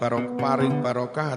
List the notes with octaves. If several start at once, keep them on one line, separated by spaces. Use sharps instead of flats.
B2 B3
B2
C3
D3